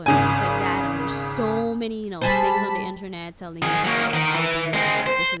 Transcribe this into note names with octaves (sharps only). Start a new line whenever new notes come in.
G#1 C#3 G#5
G3 G#4 C5 A5 B5 B6
D#3 G#4
F#3 A#3
D#3
E3
G#3 C4
C5